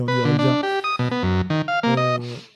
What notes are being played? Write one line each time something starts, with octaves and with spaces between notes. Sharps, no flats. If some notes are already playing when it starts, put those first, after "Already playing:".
B4
D3
D4
G4
D#6
B2
B3
F#2
D#3
F5
A#3
D#5